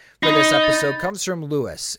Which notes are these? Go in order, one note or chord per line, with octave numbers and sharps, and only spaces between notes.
D#4 B5
A6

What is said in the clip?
for this episode comes from Lewis.